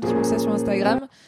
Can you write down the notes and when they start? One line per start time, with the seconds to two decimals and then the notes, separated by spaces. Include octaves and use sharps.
0.02 A#2 F3 A#3 C#4 G#4
0.82 C4 G4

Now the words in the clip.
qui m'ont dit ça sur Instagram,